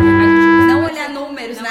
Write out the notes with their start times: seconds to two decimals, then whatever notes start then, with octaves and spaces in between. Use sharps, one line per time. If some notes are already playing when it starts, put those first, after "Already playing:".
Already playing: G2 E4